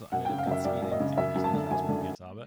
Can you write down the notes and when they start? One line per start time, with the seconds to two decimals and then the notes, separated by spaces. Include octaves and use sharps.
0.12 F#2 F#5
0.25 G5
0.29 C#3
0.38 F5
0.47 F#2 E5
0.65 F#2 D5
0.82 F#2
0.91 D#5
1.00 C#3
1.18 F#2 E5
1.35 F#2
1.44 A5
1.53 D3
1.71 F#2 G#5
1.89 D3